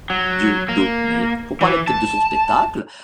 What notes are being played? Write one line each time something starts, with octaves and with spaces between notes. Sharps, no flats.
F#3
A#3
E3
A5